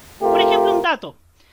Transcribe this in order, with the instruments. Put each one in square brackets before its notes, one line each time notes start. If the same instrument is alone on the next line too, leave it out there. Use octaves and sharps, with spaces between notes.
[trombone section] C3 A3 F4 G4 A4 A#4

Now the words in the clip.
Por ejemplo, un dato.